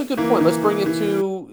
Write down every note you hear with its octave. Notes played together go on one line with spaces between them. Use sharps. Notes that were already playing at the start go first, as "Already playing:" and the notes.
E3 A#3
E3
E3
E3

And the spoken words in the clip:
a good point. Let's bring it to